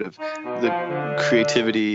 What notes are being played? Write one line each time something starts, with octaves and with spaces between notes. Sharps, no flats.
D#4
B2
F3
D3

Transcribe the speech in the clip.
of the creativity